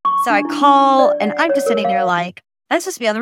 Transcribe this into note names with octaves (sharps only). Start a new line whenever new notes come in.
C#6
D4
E4
D5
F#5
C#5
A#4
F5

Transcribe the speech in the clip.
So I call and I'm just sitting there like, I'm supposed to be on the